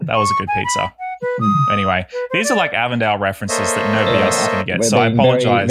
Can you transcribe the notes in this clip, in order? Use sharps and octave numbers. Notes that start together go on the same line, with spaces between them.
C#6
G#5
B5
F#5
B4
D#6
B4
C5
D5
A#3 A4 C5 C#5 D#5 E5